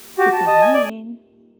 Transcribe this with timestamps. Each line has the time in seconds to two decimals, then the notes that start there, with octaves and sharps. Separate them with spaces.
0.18 F#4 G4
0.33 A5
0.47 D#5 A5
0.61 G#5
0.74 D5